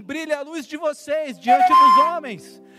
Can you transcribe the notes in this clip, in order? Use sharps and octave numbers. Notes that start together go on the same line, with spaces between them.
F#5
F#5
C6